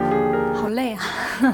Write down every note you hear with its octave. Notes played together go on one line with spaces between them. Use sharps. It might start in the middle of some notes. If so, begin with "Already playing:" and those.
Already playing: D#2 D3 F3 G4
G#4
A#4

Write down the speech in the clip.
好累啊，